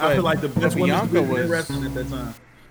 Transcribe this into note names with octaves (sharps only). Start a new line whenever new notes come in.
G#1 C#3 F#3 G3
A2 F3 F#3 A#3
B1 C#3